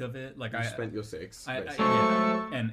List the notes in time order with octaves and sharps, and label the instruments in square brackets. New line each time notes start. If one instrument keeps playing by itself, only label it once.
[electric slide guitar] F#3 G#3 C5 [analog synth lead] A3 [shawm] A4 [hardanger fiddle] C#6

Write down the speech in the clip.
of it. Like You I, spent your six. I, I yeah, and